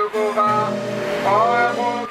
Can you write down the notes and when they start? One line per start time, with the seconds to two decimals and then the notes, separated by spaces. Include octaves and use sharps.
0.14 A#3 C5 D6 G#6
0.47 B2 D#3 G#3 D5 D#5
1.33 B3
1.68 A3 C#4 B5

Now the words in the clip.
الكوفة وهو يقول